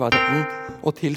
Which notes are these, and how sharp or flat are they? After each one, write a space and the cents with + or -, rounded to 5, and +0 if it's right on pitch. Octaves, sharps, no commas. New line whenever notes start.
C4 -10 A#4 -20 G5 +0